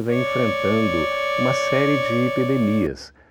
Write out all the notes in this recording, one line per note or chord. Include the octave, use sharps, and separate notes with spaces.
C#5 D5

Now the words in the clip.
vem enfrentando uma série de epidemias,